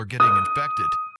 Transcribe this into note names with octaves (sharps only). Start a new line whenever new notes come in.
D#6